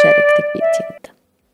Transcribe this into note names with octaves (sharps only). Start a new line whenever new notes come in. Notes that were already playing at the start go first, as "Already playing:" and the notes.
Already playing: D5
E5